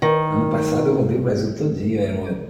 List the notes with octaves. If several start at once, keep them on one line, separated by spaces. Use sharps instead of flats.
D#3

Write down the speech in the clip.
Ano passado eu rodei o Brasil todinho, eram